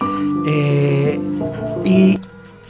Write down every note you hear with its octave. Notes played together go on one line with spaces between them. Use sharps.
G2 D6
D3
F3
F3
F3
F3
G2
D3
A#1
A3
F3
A2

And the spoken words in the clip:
eh, y,